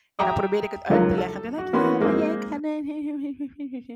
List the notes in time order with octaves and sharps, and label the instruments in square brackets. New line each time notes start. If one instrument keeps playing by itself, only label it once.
[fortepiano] E5 G5 A#5 D6 D#6
C#2 D#3 F#3 F4 A4 A#4
A4
F#4
E3 A#3 B3 C#4 C6
G#3 A#3 C4 D#4 G#4